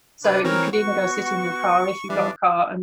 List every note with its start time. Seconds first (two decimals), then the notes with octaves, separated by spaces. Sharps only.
0.25 C3 D4 B4
0.45 E3 C4 A#4 C#5
0.73 B3 F#4 C#6
2.10 E3 G3 D4